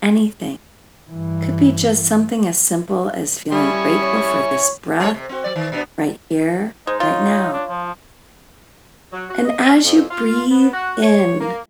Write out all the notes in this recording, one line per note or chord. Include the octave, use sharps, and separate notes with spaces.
G2 E3
G3 C#4 E4 G#5 B5 C#6 D#6
C#5
G3 A3 C#5
C3
C4 F#4
F#3 D5
D#3
B2 B3 D4
G#3 D#4 C5
F4 C#5
D4
F3
F#3
F#4
D#5
F2
F4
B3
F#4
C#5
A#3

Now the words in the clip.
anything. Could be just something as simple as feeling grateful for this breath right here, right now. And as you breathe in